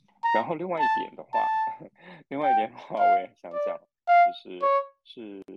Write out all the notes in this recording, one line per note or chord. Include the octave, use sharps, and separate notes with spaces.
A#5
A5
A5
G5
F5
D5
F5
C#5